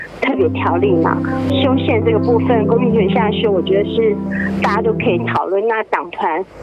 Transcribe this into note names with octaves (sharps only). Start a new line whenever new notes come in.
C4
G2
G2
C4
E3
E3
C4
C4
G2
G3
E3
G2
E3
C4
G2
G3
E3
G3
F2
G3
F2
F2
G3
E3
F2
G3
G3
G3
F2
F2
F2
E3
A#2
A#2